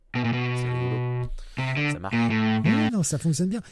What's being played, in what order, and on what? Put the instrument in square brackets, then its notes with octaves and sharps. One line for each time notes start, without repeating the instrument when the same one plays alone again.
[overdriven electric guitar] B2
A#2
B2
C3
D3
A#2
A2
A2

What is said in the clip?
C'est rigolo. Ça marche. Ouais, non, ça fonctionne bien.